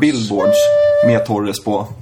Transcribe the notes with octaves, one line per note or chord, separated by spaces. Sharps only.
C#5
D5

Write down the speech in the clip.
Billboards med Torres på.